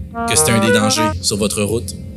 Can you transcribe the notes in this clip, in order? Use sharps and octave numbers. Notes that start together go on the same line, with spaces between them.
A#3
D#3
G3
B4
C4
D#4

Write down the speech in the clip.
que c'est un des dangers sur votre route,